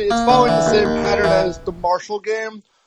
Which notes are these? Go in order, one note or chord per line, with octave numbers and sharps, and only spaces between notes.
A#3
D3
E3
D#2
D#2
D#2
E3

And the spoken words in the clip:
It's following the same pattern as the Marshall game,